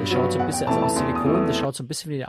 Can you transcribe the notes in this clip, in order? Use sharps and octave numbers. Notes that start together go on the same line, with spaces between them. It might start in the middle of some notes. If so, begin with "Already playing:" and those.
Already playing: G2 F#3 B3
F#3 B3
E2 F#5
G5
C3 E3 A3 A5
A5
E2 C6
D#6
C3 E3 A3
D#6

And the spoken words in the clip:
Das schaut so ein bisschen, also aus Silikon, das schaut so ein bisschen wie eine